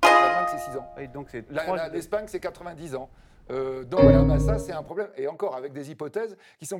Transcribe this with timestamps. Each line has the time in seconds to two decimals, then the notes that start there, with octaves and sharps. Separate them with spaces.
0.03 F4 G#4 D#5
3.97 A1 D3 C4 C#4 A#4 C#5